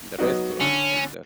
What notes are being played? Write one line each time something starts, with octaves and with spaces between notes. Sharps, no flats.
F#3 B3 D#4 F#4
D3 C#4